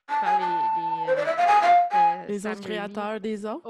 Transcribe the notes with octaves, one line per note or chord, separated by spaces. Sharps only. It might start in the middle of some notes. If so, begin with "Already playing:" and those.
A5
G#5
A5
C5
D5
E5
F5
G#5
F5
G#5